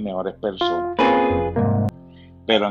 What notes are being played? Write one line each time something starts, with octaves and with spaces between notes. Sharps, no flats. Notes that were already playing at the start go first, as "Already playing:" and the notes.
F4
A#3 C4 C#4 F4 G#4 B4
C2 G#2 A#3